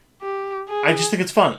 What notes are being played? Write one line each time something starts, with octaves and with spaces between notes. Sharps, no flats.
G4
G#4